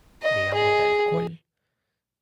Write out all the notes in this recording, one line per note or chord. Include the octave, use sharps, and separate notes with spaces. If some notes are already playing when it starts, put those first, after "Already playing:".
D#5
G#4